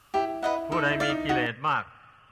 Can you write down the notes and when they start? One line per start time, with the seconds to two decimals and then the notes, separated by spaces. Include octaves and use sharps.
0.14 E4 G4
0.43 E4 B4 D#5 F#5
0.72 D#4 A4
0.91 E4
1.00 D5 F5
1.10 D#4
1.29 D#4 F#4